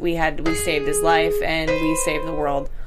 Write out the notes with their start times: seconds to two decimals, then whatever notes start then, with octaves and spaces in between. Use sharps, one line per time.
0.46 G#4
1.67 B4 C5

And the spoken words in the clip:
We had we saved his life and we saved the world."